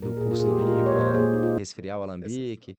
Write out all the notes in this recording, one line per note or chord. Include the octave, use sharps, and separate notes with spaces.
A#2 A#4
A#2 G#4
F4
A#2 G#4
G4
G#3 A#4
F4
A#2 G4
C#5
A#2 C5
A#3 G#4
D#4
F4